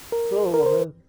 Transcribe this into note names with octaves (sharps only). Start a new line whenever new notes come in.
A#4
A#4
C5